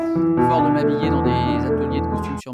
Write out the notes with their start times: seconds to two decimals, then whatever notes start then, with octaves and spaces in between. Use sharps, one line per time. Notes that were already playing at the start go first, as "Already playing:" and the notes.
Already playing: E4
0.15 E3
0.37 B2
0.58 D4
0.81 A3
1.03 E2
1.24 B2
1.46 D4
1.68 A3
1.90 E2
2.12 G#3